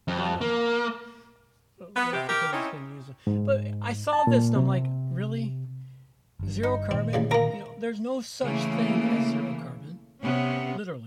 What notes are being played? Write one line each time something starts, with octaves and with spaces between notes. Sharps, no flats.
F2
A#3
B3
C3 G4
G4 A#4
C4 C#4 D#4 E4 C#5
G#2
A5
A#2
C3
G1 G2
D#4
A#2 D#3 C4
A1 C#3 G3
D2 A#3 A#4 A#5
C#3 E3 A3 A#3
C3 B3 C#4